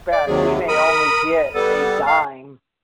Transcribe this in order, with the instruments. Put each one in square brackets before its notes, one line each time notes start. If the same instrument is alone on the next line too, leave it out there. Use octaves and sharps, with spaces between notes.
[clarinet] D5
[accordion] D#2 C3 F#3 [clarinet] G#4
[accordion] A#4 B5 [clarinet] D#6
[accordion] G3 B3 [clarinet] A4
[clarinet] F5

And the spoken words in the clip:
back we may only get a dime